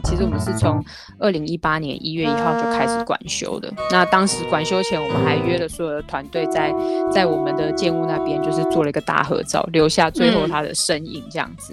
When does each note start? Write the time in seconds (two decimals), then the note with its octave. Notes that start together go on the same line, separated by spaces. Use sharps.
0.04 G1 D#2
0.18 B1 A3
0.32 F#2 A2
0.46 A2
0.62 G#2 B2 A3 D4
2.24 A#3
3.78 B3 F#4 D#5 C#6
4.27 B2 A#4
5.09 F#2 A2 C3 E3 G3 B3
6.36 E4 F#4